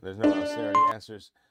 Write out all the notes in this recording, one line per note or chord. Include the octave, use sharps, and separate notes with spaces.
D4
C6